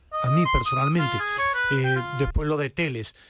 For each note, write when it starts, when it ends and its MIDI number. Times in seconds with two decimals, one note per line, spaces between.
0.13 0.22 75
0.26 0.44 75
0.45 0.59 84
0.66 0.89 87
0.99 1.18 65
1.20 1.34 68
1.38 1.49 73
1.54 1.76 71
1.84 1.94 79
1.96 2.27 65